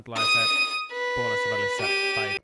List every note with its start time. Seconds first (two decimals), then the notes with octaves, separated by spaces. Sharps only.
0.16 D#6 D#7
0.92 B4
1.79 G4 D#7